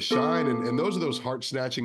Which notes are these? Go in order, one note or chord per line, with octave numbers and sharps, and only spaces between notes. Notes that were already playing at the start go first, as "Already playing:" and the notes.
B3 A4 D6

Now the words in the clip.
shine. And and those are those heart snatching